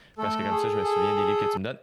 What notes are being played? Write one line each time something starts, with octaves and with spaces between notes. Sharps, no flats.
A3 A4
G#4
G#4
G#4